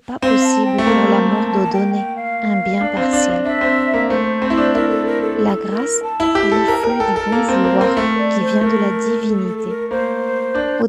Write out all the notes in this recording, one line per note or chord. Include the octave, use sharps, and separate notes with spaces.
C4 F5
A5
G5
A3
A#3 A4
A#4
A5
A5
G5
G5
F5
D4
C4
D4
D4
D4 E5
C4
A#3
A3 C5
C4
E4
D4
E4 A#4
A4
A#4
A4
A4
A#4
A5
E4
G4
A4
A#4 A5
A#4 G5
A4
A4 A#4
A#3 A4
C4 A#4
A#3 C5
C4 A#4
A3 A#4
D5
C5
A3 A#4
A4
A4
A4
A#4
A#3 C5
D4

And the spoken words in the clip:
pas possible pour l'amour de donner un bien partiel. La grâce est le flux du bon vouloir qui vient de la divinité, au